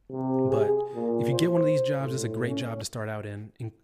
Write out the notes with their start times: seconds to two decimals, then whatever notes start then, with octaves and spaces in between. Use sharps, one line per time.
0.10 C3
0.48 G#4
0.95 A#2
1.32 C5
2.00 A2
2.47 C#4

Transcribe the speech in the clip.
But if you get one of these jobs, it's a great job to start out in.